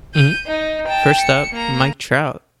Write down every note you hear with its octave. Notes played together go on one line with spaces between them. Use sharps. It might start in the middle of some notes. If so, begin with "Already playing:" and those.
G6 D#7
D#4
G5 A5
C#7
A#3 A#5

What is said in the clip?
hmm First up, Mike Trout,